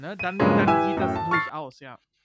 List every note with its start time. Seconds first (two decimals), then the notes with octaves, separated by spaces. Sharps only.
0.19 D#7
0.40 G2 A#2 C#3 F3 F#3 G#3
0.67 E4 G4 B4 E5 G#5 E6
0.97 F#2 A2 G5
1.16 A5
1.31 C#6 F6 A6 C7